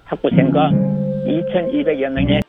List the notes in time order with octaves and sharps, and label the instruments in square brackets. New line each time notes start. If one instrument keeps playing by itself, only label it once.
[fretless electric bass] D3 F3 A#3 [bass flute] C#4
[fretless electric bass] D3 G3 G#3 [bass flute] C5
[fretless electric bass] B1 C#4 [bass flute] G3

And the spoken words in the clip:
학부생과 2,200여 명의